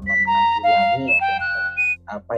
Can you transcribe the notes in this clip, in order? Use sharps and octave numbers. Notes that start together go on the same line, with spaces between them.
B6
A#5
F5
E7
G5
F#6
D#7